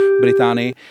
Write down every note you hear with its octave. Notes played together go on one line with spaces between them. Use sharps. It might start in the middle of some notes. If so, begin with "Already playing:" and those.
Already playing: G4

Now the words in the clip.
v Británii,